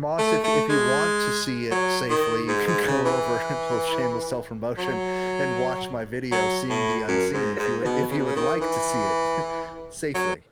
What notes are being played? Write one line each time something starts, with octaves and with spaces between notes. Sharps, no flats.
A3
A3
G#3
F#3
D#3
G#2
G#2
C#3
E3
F#3
F#3
A2
F#2
G#2
G#2
B2
C#3
B2
C#3
D#3
E3
F#3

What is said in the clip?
Moss, if if you want to see it safely, you can go over a little shameless self promotion and watch my video, seeing the unseen. If you would, if you would like to see it safely.